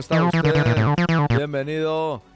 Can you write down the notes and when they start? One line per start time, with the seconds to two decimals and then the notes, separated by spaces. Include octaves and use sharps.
0.12 E3
0.22 F3
0.33 E3
0.45 D3
0.55 D3
0.66 A#2
0.77 A2
0.87 D3
0.98 F3
1.09 E3
1.19 D3
1.30 A#2